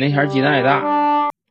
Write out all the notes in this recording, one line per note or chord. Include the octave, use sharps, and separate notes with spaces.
G3
D4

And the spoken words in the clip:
那前鸡蛋也大，